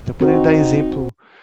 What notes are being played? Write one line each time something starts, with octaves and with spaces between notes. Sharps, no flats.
C4 D#4 F#4